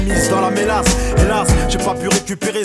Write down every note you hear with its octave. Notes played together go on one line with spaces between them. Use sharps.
A2 F3 G#3 B3 C5 A#6
C#2 D#4
E1 A#1 E2
F#5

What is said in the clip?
mises dans la mélasse. Hélas, j'ai pas pu récupérer